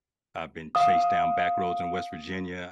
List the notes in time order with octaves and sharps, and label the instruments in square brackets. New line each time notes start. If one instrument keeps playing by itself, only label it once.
[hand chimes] F5 D#6